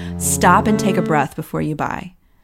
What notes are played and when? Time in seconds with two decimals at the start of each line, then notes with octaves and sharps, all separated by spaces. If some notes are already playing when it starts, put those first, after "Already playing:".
Already playing: F2
0.19 C#3
0.65 A3